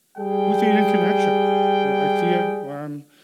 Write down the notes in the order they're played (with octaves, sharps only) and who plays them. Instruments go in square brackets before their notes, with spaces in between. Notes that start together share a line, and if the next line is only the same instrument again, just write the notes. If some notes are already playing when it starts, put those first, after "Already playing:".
[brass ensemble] G3 G#4 G5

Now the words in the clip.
We see it in connection. I see it um,